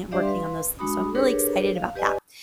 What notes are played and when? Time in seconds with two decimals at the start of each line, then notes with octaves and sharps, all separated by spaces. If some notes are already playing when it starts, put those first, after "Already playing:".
0.11 G3 D4 G4 D5 E5 F5
0.23 B4 F5 C6
0.79 G#3 D4 F#4 B5 D#6
1.15 D4 G4 G#4 A#4 B4 C#5
1.75 F5
1.95 G4 B4 D5 D#5 G#5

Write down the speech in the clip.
and working on those things. So I'm really excited about that.